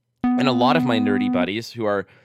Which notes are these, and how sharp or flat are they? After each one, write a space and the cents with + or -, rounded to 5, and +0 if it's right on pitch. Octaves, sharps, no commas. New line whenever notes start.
B3 +15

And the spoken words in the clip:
and a lot of my nerdy buddies who are